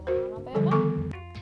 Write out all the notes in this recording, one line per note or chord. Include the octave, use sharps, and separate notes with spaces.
F#4 A#4 C5
D3 F3 G3 A4
D#3 B3 A4 G#5 C#6 D6